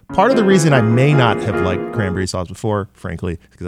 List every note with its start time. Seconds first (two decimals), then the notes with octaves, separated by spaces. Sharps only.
0.09 C#3
0.29 E3 G#3 C4 F4
0.51 E3
0.70 A#3 F4 G#4
0.91 E3
1.11 A#3 F4 G#4
1.32 E3
1.52 A#3 F4 G#4
1.72 E3
1.94 A#3 F4 G#4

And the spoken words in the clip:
Part of the reason I may not have liked cranberry sauce before, frankly, is because